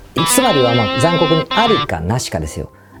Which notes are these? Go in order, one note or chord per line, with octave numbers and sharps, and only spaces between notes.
E3
B3
C4
C4
D3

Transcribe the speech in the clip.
つまりはまあ残酷にありかなしかですよ。